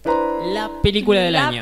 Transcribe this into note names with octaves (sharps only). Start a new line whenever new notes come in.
D4 E4 B4 C5 A#5 C6